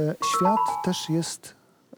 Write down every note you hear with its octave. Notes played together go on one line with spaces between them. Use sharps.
C#6
E6
A5
B5
G#5